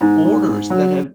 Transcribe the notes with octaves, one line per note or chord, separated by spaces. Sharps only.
G#2
G#2
G#2
F#3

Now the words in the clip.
orders that have